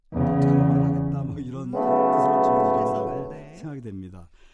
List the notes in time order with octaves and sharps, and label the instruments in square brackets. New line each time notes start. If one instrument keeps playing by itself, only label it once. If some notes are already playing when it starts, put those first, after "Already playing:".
[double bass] E2 C#3
[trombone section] B1 C#3 A3 B3